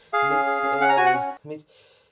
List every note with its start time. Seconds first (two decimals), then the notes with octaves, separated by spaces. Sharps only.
0.13 G#4 F5
0.30 C#4
0.47 G#4
0.64 C#4
0.81 C#4 F#5
0.89 A#5
0.97 F#4 G#5
1.06 F#5
1.14 C#4